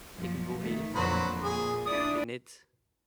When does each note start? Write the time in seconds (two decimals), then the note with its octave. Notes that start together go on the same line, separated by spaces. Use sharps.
0.15 F#2 A#2 F3
0.59 D#3 A3
0.95 F2 A#2 D3 F#3 B4 C5
1.43 A#2 G#4
1.86 D4 E4 D5 D#6